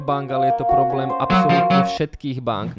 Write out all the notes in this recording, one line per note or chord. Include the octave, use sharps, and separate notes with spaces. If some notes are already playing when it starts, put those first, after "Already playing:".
Already playing: C#4 C5
F#4
F5
A#3
F#4
C#4
C5
F#3 A#3
F3 F#4
F#3 C#4